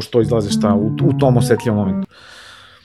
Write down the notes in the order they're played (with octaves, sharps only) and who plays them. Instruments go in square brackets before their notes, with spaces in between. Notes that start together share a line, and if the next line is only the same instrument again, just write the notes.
[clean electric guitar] D2
A3
D3
C#3
C#2
B3
A#5
G3